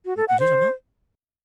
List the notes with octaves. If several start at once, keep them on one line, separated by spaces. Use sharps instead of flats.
F#4
A4
F#5
C5